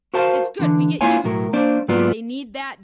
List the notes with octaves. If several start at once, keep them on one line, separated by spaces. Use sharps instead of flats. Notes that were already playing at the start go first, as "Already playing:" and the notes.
F#4 A#4 C5 F5 A5
D3 E3 D4
A#3 E4 F4 C#5 G#5
B1 A2 F#3 A#4
A#3 D4 C5 D5
G#2 F#3 A#3 B3 F4 D5